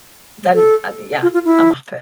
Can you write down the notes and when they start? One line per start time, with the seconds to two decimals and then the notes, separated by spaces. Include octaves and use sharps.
0.54 A4
1.22 F4
1.34 F4
1.45 E4